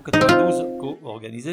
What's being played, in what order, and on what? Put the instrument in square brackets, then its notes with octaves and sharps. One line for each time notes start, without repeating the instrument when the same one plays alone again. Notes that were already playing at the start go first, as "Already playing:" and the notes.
[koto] D#4
C4
F4